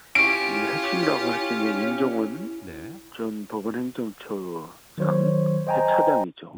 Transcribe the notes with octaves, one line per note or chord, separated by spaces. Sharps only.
C#4 E4 F4 G4 D7
D#3 F#3 C5 C#5
C5 D#5 G5 G#5 A#5